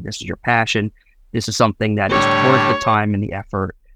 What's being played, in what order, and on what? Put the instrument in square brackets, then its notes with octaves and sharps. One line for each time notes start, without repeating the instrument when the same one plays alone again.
[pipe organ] A2 D3 G3 [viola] C#5